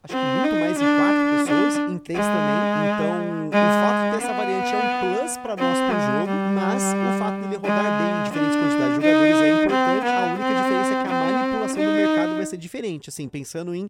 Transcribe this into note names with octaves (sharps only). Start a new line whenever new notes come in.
C4
D#4
D4
D4
G#3
G#3
B3
C4
G#3
G3
G#3
D4
D#4
C4
B3
C4
C4
D#4